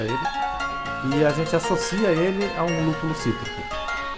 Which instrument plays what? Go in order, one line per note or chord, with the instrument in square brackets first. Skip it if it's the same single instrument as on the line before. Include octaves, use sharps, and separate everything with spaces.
[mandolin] C#4 A#5
G#5
C#4
F#5
C#4 F5
C#4
F4 A#4
C5
F4
C5
A#3 A#4
C5
A#3
C5
A#3 D#5
F4 C5
A#3 C#5
A#3
G#4
G#4
C#4 D#5
F5
C#4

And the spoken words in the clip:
ele. E a gente associa ele a um lúpulo cítrico.